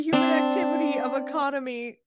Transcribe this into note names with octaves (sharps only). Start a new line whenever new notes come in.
C4 D4